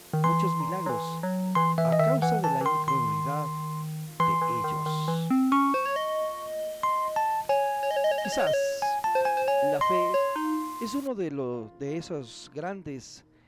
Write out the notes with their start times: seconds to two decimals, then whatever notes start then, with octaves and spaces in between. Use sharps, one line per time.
0.13 D#3
0.24 E3 C6
0.86 F#3
0.89 E3
1.23 F#3
1.55 E3 C6
1.78 E3 E5
1.92 D#5
1.99 D#3 E5
2.22 E3 F#5
2.44 E3 A5
2.61 E3
2.65 D#3 C6
2.88 C6
4.20 E3 C6
4.42 E3
4.64 D#3
4.86 D#3
5.08 E3
5.30 C4
5.52 C#4 C#6
5.74 C5
5.86 C#5
5.96 D#5
6.83 C6
7.16 A5
7.49 C#5 G#5
7.83 C#5
7.91 D#5
7.96 C#5
8.04 D#5
8.11 C#5
8.18 D#5
8.25 C#5
8.32 D#5
8.40 C#5
8.47 D#5
8.53 C#5
8.82 G#5
9.04 A5
9.15 C5
9.25 G#5
9.37 C5
9.48 C#5 G#5
9.81 D#5 C6
10.14 C#5
10.36 D#4